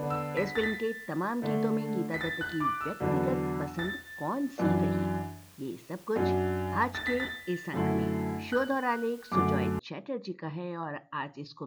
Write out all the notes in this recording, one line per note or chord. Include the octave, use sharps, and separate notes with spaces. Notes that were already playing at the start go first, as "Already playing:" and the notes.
Already playing: D3 B3 D4
E6
B6
A6
B6
D3 A3 D4
B6
A6
F#6
D6
E6
E2 D3 F#3 B3 D4
A6
F#2 E3 D4
F#2 F#3 D4
A6
B6
A6
F#2 D3 A3 E4
F#6
F#2 D3 A3 D6